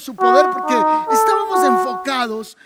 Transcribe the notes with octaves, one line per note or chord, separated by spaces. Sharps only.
F#4
D#4
A4
F#4